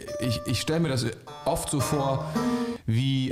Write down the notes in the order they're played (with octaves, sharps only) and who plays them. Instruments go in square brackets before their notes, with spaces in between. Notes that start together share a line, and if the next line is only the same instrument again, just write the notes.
[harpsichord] D5
D3
[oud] D#2 D#3 D#5 [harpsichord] D5 G#5 C6
[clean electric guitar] A#3 [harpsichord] B3 A4 D6